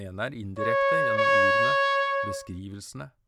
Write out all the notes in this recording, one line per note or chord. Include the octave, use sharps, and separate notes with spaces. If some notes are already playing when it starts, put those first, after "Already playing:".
C#5
C#5